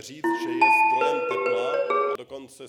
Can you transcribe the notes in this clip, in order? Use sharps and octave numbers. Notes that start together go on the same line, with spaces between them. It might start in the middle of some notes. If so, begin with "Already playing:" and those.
E4
A5
B4
G4
B4
C#5
G#4